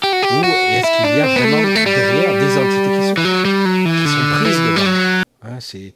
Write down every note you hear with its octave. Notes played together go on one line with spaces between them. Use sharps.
G4
F#4
G4
F#4
E4
D4
C4
B3
A3
G3
A3
G3
E3
F#3
G3
F#3
E3
D3
E3
G3
F#3